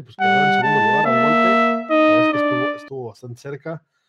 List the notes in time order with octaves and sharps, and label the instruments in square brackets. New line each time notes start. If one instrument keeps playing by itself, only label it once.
[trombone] G3 [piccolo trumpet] F#5
[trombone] G#3 [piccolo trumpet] A5
[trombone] A#3 [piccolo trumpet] E5
[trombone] D#4 [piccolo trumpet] D#5
[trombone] D4 [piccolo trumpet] D5